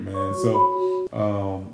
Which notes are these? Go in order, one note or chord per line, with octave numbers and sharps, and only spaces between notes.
C#5 C#6
F#4
C#5 B5
F#4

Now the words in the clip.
man. So um,